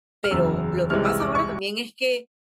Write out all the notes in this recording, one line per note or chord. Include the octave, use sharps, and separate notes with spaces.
F6
F#1 E2 C#3 F#3 E6
C2 C3 E3 G#3 F6
E6
D6
C#6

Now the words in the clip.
pero lo que pasa ahora también es que